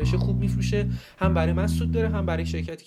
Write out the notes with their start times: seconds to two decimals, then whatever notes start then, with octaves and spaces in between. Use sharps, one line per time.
0.02 B1
1.23 E2